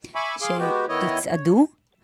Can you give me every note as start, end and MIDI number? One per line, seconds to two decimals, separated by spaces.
0.15 0.35 76
0.15 0.35 80
0.15 0.35 83
0.15 0.35 85
0.15 0.35 86
0.42 0.57 68
0.42 0.57 77
0.42 0.57 84
0.42 0.57 86
0.59 0.86 56
0.59 0.86 59
0.59 0.86 66
0.59 0.86 67
0.89 1.19 51
0.89 1.19 59
0.89 1.19 64
0.89 1.19 73
0.89 1.19 75
1.30 1.53 73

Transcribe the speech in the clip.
שתצעדו,